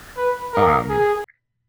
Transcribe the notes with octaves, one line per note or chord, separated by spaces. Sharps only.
B4
A#4
G#4